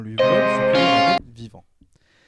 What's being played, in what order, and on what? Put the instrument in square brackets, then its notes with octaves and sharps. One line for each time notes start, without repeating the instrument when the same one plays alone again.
[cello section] C3 G#3 [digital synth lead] C5 [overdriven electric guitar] D#5
[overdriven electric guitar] C#4 [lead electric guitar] F4